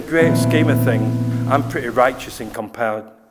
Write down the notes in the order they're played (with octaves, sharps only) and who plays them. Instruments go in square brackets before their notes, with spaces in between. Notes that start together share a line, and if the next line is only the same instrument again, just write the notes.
[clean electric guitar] A#2 D#3 F3 B3 C4 E4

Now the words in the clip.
great scheme of things, I'm pretty righteous in, compar-